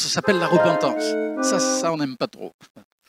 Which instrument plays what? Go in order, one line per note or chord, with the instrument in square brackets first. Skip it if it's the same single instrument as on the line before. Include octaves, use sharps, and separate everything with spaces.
[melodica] G#4 A4 C5
[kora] D#4 F4
[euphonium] A3 [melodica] F#5
[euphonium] C4 [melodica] G4 B4